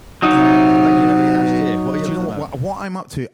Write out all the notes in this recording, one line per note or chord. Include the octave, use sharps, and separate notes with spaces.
F#3 D#4